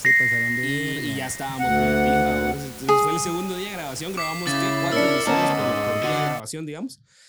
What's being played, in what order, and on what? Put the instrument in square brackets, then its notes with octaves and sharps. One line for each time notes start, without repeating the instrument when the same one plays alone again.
[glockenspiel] A#6 C7
[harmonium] D2 F#5
[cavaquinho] G#4
[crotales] D6 B6 C7
[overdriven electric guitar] C#3 [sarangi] E4 [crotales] A6
[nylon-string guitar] C#3 D4 [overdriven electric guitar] A#4 [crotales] E6 C#7
[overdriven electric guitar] D2 A5 [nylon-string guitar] B3 C#4 A#4 [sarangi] D#5
[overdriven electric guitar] G#2
[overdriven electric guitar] D3 [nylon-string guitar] F#4